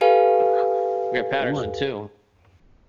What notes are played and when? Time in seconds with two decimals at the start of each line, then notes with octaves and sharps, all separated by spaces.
0.01 G4 A4 B4 F5 G#5